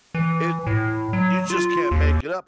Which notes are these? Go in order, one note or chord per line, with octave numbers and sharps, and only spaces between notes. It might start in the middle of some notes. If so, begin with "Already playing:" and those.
E3
A2
F#3
F4
D#2